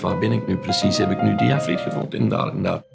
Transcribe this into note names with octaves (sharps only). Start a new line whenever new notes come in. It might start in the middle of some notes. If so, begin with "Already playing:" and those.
Already playing: D3 G#3
B4
F5
B2 A#3 D#4 D#5
D#5
F5
F5
F5
D#5
D5